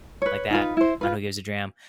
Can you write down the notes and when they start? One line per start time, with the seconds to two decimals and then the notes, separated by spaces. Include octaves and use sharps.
0.22 B4 C#5
0.50 D#4 F4 B4
0.77 E4 C5
1.01 F4 B4